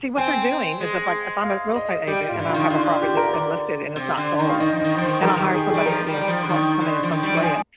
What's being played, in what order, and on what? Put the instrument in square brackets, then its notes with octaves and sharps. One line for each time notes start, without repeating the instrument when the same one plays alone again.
[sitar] C4 [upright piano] G#5
[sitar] G#3
[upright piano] F5
D#5
[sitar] G3 [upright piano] G4
[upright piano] F4
[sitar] D3
[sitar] D#3 [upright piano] F4
[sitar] D3 [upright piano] F4
[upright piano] F4
G4
A#4
D5
[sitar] C3
D3
D#3
[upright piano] F5
[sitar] D#3 [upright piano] D#5
[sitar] F3
[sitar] D#3 [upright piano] D#5
[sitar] F3 [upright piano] C5
[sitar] D#3
[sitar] F3 [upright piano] A#4
[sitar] D#3
[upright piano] G4
G#4
G4
[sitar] G3 [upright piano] G#4
[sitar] F3 [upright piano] A#4
[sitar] G3
G3
F3
D3
D#3
D3
F3
D#3
G3
F3
[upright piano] G#5